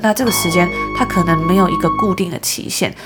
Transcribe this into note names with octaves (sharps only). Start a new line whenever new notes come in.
G#1 C#6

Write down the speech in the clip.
那这个时间，它可能没有一个固定的期限。